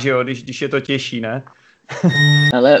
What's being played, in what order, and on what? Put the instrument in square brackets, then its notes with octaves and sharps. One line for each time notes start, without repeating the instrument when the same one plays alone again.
[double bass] D3 [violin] A#6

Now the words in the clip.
že jo, když, když je to těžší, ne? ale